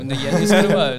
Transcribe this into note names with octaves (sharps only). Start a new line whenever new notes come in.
A3
G#4
G#3
G#4